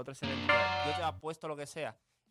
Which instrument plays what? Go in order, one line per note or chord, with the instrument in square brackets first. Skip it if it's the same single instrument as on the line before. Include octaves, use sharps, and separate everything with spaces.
[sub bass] F#2 [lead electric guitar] A#3 D4
[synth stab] D5 C6 F6 [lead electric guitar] F#5 A#5